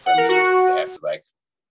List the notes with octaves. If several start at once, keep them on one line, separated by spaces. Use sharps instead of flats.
F#5
A#4
F#4